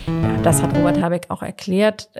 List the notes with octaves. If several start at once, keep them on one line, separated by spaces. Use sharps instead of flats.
E3
A2
A2
C#3
D4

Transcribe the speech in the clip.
ja, das hat Robert Habeck auch erklärt.